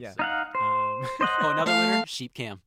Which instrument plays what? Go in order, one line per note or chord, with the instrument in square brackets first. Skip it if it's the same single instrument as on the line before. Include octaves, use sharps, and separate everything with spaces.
[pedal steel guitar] D#4 F5 F#5
C5
C5 D#5 F#5
[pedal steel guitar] A3 [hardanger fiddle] F5